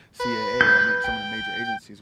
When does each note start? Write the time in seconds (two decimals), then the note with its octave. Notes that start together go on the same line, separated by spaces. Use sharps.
0.20 B4
0.61 G6
1.04 G5